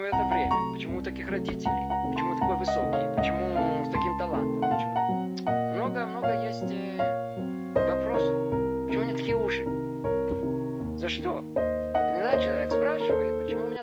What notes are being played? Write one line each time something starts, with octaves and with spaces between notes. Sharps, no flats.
C2 F#5 A#5
F#5 A#5
C3 F#3 A3 A#5 C#6
C2
C3 F#3 A3
C#2 F#5 A#5
F#5 A#5
C3 D#3 A3 C4
A5 C6
C#2 F#5 A#5
D#5 F#5
C3 D#3 A3 C4
C#5 F5
C#2 D#5 F#5
C3 D#3 A3 C4 F5 A5
C#2 A5 C6
C3 D#3 A3 C4
F#5
A#2 F5 A5
F#5 A#5
F#3 C4
A#2 D#5 F#5
F#3 C4
A#2 C#5 F5
F#3 C4
A#2 C#5 F5
F#3 C4
C2 C5 D#5
C3 D#3 A#4 C#5
C2 A#4
C3 D#3 A#4
C2 A#4
C3 D#3 A#4
C2 A#4 C#5
C3 D#3
D#2
D#3 A#3
D#2 C5 D#5
D#3 A#3 D#5 F#5
C#5
D#2 C5 D#5
D#3 A#3 A#4 C#5
A#4
D#2 A4 C5
D#3 A#3